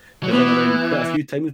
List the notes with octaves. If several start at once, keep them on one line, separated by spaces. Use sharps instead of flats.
F#3
E3 B3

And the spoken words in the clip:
the run around quite a few times.